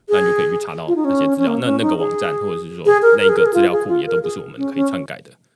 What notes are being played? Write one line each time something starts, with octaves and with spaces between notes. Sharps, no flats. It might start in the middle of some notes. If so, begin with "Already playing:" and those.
G#4
F4
D#4
C#4
C#4
A#3
C#4
D#4
G#4
G#4
A#4
A#4
G#4
A#4
G#4
F4
G#4
F4
A#4
G#4
C#4
C#4